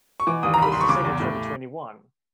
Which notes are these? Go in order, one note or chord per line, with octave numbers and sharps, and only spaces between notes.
C#6
E3 D6
D#2 D#6
A#5
C2 B5
C2 C6
C#6
C#3 D6
E2
A2